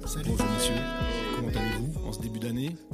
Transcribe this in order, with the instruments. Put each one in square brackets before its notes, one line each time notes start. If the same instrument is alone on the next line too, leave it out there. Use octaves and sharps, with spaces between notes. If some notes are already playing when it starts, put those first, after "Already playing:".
[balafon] A#3 G#5 B5 [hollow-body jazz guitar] B3 [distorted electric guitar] E4
[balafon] E3 B4
A#3 D4 F#4
[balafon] F4 A#4 G5 [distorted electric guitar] B4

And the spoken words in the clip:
bonjour messieurs, comment allez-vous en ce début d'année,